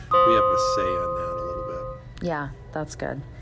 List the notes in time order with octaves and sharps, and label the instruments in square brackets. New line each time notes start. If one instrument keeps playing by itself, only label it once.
[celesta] C5 C6 D#6